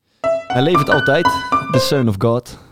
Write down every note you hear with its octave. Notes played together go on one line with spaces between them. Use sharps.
E5
F#5
D6
F#6
B5
D6
C5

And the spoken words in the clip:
hij levert altijd. The Son of God.